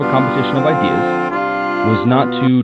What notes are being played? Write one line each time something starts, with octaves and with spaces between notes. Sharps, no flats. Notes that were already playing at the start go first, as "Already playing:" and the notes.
Already playing: B2 G3 B3 D4 F4
D3 F3 C4 F4
C3 G3 D4 F4
B2 B3 F4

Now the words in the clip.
a competition of ideas, was not to